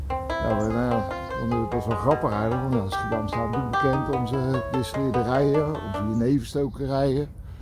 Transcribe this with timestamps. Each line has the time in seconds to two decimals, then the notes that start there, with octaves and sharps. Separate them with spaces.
0.10 C4
0.30 E4
0.50 C4
0.70 G#4
0.91 C4
1.11 F4
1.30 C5
1.51 G#4
1.72 B2
1.91 G#3
2.11 B2
2.32 C#4
2.51 G3
2.72 A#3
2.92 G4
3.12 D4
3.33 G#3
3.53 B3
3.73 G4
3.93 D#4
4.13 B3
4.33 E4
4.54 C#5
4.74 A4
4.94 G#3
5.14 B3
5.35 G#3
5.54 D4
5.75 A3
5.94 D4